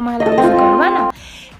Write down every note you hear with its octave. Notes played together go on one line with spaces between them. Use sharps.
D#5
A4
D#5
C4
F4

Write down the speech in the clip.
más de la música urbana.